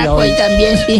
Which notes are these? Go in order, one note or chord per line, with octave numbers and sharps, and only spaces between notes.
D#5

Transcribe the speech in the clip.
también, sí.